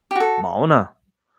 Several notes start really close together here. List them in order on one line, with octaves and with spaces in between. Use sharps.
G4 F#4 A4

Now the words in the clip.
毛呢，